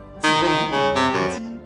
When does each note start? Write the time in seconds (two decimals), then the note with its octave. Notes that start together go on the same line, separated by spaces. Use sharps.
0.24 D#3
0.42 F3
0.48 D#3
0.72 C#3
0.96 C3
1.14 F#2